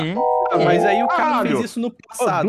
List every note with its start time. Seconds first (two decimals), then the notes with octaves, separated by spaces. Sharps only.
0.15 B4 D#5 F#5 G5 A#5 B5
0.50 F4 A4 B4 D5 E5 F5
0.78 C5 F5 G5 G#5
1.20 B3 D5 E6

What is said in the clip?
Sim. Ah, mas aí o cara Caralho. fez isso no passado.